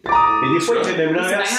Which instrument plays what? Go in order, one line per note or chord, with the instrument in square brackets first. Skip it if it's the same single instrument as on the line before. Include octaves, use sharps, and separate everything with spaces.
[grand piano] A6
D6
A#5
D#6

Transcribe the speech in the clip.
Euh, Mais des fois, il fait même l'inverse.